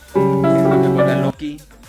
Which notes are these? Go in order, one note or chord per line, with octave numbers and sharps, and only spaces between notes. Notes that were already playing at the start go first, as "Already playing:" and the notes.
C#3 F#3 G3 C#4
E4
G4
F#4
D5